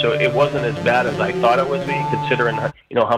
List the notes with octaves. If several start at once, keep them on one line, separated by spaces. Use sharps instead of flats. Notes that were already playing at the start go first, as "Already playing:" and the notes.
Already playing: D3 D5
C#3
D3
F3
F#3
D3
F3 F#4
F#4
C#5
C#3
D3 A5
A5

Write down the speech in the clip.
So it wasn't as bad as I thought it was be, considering you know how